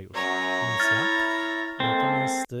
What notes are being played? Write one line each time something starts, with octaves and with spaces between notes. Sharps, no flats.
F#2 C#5 A#5
E4 F6 A6
G#3 A#3 C4 A4